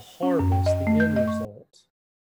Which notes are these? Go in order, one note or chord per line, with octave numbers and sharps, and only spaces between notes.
C#4
F#2
G5
D#5
A3
G6
D#5
C#6